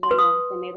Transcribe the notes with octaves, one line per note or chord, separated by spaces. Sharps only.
C6
B4
D#6